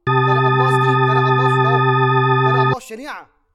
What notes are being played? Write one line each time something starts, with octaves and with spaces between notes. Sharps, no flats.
C3 G4 A5 D#6 A6